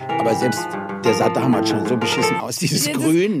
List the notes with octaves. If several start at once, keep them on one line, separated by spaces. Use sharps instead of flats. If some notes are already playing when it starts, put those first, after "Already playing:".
Already playing: G#2 C3
E3 A#4
G3
G#2 B4
F3
G2
G2
F3 A#4
F3
A2
A2
G#2
G#2
F3 A#4
A#4
F3 A4